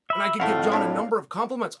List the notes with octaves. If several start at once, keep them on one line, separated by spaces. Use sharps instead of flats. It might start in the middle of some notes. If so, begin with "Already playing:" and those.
E5 B5
F2 A2 A3 E4 F#4 F5
D4 E4